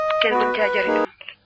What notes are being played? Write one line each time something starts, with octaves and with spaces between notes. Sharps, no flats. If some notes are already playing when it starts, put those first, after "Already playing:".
Already playing: D#5
B3 F#4 B4
B4
A#3 D#4 G#4